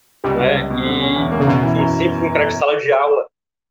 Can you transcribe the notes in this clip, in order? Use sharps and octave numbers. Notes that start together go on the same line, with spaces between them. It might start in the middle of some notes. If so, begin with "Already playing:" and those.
C#2 G3
C#2
C#2
B2
D3
C#4
E2
A#3
C#3
F#2 B2
E3
F#2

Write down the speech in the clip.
né? E enfim, sempre fui um cara de sala de aula,